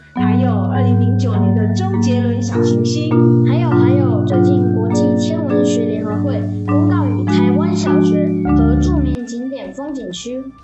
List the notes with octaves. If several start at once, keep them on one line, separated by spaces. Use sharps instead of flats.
G#2 F#3 B3
G#2 F#3 B3
G#2 F#3 A#3
G#2 F#3 A#3
B2 A#3 D4 F4 A#4
B2 A#3 D4 F4 A#4
G#2 F#3 D4 F4
G#2 F#3 D4 F4
F#3 A#3 D4 G#4 D5
F#3 A#3 D4 G#4 D5
G#2 F#3 D4
G#2 F#3 D4
F3 G#3 D4 F#4
F3 G#3 D4 F#4
D2 D3 G#3 D4